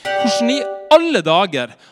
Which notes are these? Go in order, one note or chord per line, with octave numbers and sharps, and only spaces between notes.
G4 D5 F#5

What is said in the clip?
Hvordan i alle dager